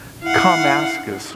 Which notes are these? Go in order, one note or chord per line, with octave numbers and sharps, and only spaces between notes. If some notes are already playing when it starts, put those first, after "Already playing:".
E4 F5 F#5